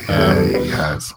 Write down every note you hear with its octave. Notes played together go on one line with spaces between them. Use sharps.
B2 G3 A4
A4
B4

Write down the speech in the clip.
Yeah, Um, he has.